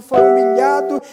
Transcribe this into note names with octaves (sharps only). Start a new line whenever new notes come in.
G4 E5 F#5